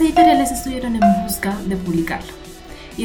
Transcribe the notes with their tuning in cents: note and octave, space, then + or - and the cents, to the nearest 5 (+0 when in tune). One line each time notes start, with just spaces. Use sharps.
F5 +20
F5 -15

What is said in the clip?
editoriales estuvieron en busca de publicarlo. Y